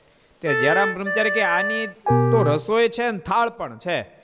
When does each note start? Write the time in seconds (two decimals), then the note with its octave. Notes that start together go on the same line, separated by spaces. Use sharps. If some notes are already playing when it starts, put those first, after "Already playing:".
0.47 A4
1.06 D5
2.06 B2 G4 A#4 G#5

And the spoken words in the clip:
તે જયરામ બ્રહ્મચારી કે, આની તો રસોઈ છે ને થાળ પણ છે.